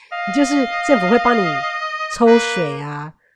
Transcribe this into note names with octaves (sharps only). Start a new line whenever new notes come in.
D#5 F5
A#3 B4